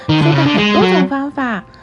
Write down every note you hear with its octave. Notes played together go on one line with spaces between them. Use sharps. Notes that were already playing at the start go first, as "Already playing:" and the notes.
D#3
D3
C#3
D3
G#3
F#3